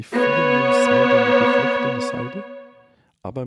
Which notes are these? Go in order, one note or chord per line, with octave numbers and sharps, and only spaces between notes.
B3 C#5